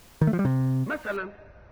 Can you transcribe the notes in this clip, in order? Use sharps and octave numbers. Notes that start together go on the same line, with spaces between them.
D#3
A3
F3
G3
C3